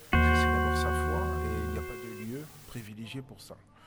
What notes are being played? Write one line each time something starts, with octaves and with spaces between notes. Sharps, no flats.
D#2 E3 F#4 C5